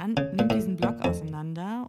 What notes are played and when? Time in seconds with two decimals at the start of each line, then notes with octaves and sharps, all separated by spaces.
0.17 C#3
0.39 A#2
0.50 A2
0.83 A#2
1.04 F2